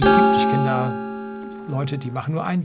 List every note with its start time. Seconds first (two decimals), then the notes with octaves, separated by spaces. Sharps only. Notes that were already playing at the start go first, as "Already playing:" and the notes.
0.02 A3 C#4 F4 G4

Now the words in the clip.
es gibt, ich kenne da Leute, die machen nur ein